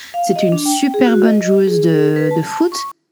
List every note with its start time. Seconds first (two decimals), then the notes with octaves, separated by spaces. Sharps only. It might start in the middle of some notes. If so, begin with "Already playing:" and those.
0.14 F5
0.36 D#5
0.52 D4
0.65 G5
0.94 G#4
1.06 F#4
1.25 D#5
1.67 G#4
2.16 B4
2.31 A5
2.72 C#6